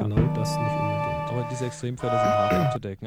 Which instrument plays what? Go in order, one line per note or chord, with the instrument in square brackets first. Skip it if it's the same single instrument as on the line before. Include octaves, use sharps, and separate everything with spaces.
[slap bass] D#3 F#3 B3 [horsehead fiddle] D5 A5
[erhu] D#5 [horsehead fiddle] F#5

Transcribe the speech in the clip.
genau das nicht unbedingt. aber diese Extremfälle sind hart abzudecken.